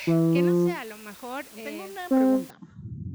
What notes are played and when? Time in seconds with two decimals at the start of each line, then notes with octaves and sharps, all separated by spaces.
0.07 E3
0.36 F3
2.11 C4